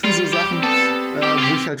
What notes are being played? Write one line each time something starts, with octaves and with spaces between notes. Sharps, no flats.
G3 F4
G4
C4
B3 A4
C4 G4
F4
G4